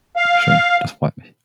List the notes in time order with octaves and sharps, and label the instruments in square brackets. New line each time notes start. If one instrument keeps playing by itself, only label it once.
[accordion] F5